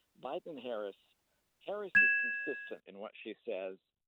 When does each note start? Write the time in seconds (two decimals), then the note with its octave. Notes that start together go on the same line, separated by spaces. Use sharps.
1.95 G#6 E7